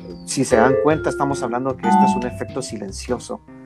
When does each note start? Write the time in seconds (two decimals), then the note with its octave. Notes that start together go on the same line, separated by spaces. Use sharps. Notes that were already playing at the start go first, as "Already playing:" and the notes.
0.51 D4 G#4 A4 B4 C5 E5
0.93 F4
1.83 G3 G#3 D#4 F#4 F#5 A5
2.01 E5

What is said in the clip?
si se dan cuenta, estamos hablando que esto es un efecto silencioso.